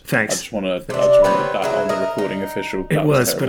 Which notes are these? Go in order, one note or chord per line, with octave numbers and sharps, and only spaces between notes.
C3 D4
B3 C4 G4 C#5
C#3 F#3 E4
A#4 D#5
D#4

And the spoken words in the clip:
Thanks. I just want to. I just wanted that on the recording official. It That was, but.